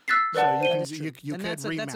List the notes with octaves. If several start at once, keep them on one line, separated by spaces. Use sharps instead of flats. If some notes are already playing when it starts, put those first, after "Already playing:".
E6 F#6 A6 B6 C7
A#4 B4 D5 F#5 A5
C5 D#7 G7